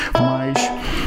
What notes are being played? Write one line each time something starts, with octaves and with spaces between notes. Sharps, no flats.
E4
B3